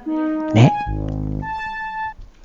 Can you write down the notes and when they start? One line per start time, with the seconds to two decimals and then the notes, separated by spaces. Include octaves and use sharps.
0.06 D#4
0.63 G#5
0.86 G#1
1.42 A5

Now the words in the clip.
ね。